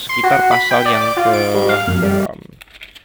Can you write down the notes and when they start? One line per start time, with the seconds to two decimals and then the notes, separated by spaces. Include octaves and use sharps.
0.09 C6
0.23 F#4
0.51 B5
0.71 G5
0.85 D5
1.01 D6
1.17 F4
1.33 D7
1.54 G3
1.69 F5
1.87 F#2
2.02 G3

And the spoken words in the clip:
sekitar pasal yang ke um,